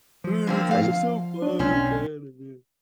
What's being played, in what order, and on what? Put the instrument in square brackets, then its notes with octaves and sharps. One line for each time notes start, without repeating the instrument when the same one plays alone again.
[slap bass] F3
[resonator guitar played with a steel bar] D3 A#3 C4
F5
[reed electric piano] D4
[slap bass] B1 [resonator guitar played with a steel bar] C4 C#4